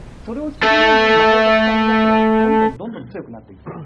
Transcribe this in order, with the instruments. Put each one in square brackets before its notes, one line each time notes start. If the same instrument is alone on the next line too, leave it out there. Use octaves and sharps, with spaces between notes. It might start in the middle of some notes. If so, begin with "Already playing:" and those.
[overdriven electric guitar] A3 A4